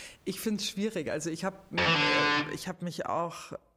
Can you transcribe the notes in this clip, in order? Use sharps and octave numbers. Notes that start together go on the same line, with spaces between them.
F2
E3
D3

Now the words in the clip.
Ich finde es schwierig. Also ich habe äh, ich hab mich auch